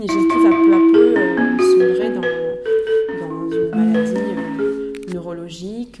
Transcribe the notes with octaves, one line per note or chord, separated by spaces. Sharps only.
E4
E4
E4
E4
G#4
C#4
B3
F#4
B4
B3
B4
B4
A4
A4
C#4
E4
A4
A3
B4
C#4
C#4
G#4